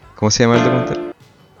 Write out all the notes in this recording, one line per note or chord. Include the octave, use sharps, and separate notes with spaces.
F3 A3 D4 F4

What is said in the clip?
¿Cómo se llama el documental?